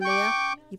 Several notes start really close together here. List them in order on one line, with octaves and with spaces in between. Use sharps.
G5 C#6 D6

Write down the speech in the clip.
lea y